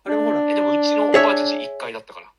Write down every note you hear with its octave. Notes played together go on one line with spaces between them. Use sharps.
D4
G#4 C#5 E5